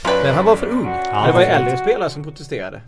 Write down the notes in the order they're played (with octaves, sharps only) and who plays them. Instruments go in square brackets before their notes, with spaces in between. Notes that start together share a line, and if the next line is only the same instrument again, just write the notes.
[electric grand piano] F#2 C#4 D5 [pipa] F4 B4
[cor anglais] F#4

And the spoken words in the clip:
Men han var för ung. Ja, det var ju men- äldre spelare som protesterade.